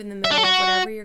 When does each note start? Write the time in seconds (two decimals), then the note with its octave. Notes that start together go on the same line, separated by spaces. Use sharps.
0.25 E5
0.31 D4
0.38 A4
0.44 F#4